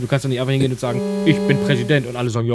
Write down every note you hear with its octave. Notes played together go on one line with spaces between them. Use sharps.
G3 G#4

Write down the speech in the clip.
Du kannst dann nicht einfach hingehen und sagen, ich bin Präsident und alle sagen, ja,